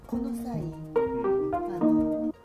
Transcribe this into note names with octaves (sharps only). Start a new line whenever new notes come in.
A#3
D#3
C3 A#4
G4
D#3
F4
A#3 D#4